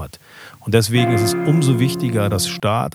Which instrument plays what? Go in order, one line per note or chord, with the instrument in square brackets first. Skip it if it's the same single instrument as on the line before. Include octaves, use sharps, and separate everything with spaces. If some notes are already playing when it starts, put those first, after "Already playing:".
[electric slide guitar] C#3 F3 F4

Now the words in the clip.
hat. Und deswegen ist es umso wichtiger, dass Staat